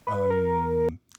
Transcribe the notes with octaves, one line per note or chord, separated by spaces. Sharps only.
B4
A#4